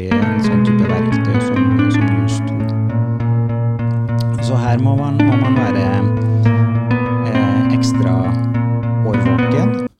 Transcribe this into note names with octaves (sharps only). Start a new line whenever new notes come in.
A#3
B2 A3
G#3
B2
G#3
B2 G#3
A3
A2 C#4
B3
A2
C4
A2
D4
D4
A2 C#4
A2
A2
A#2
A#2
A#2
A#2
A#2
A#2
A2
A2
D4
A2
C#4
C4
A2 B3
A2
A2
A#2 A#3
A#2
B3
A#2
A#2 C4
A#2
A#2
A#2
A#2
A#2
A#2 B3
C4
A#2 B3